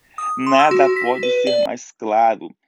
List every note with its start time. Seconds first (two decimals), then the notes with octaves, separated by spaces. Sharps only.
0.18 D#6
0.46 C6
0.59 E6
0.71 F#4
0.96 B6
1.23 B4
1.47 D5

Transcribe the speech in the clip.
Nada pode ser mais claro,